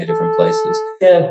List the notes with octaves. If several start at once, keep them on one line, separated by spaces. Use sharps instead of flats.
A4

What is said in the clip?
to different places. Yeah.